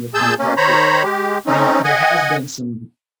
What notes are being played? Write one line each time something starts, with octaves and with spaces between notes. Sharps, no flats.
A#2 G#4 A5 E6 G6
A#3 C#4
D#3 C5 C#5 A#5 B5
G#3 G4
A3 C4 C#4 D#4
D#5 F#5 G#5